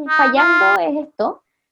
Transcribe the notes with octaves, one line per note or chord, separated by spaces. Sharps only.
D#4
F4